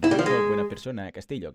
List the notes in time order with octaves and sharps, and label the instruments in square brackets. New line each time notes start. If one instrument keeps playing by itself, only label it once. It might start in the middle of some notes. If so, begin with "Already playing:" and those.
[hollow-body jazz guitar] E4
G3
F3
G#3